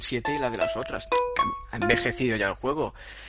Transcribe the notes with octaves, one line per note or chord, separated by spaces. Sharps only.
A5
E5
B4
C#6
F4